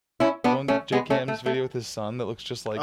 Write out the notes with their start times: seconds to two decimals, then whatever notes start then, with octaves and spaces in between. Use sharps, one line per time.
0.20 C#4 E4
0.44 B3 D4
0.68 A3 C#4
0.92 G#3 B3
1.10 A3 C#4
1.28 A3
1.46 A3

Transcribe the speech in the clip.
the one JKM's video with his son that looks just like.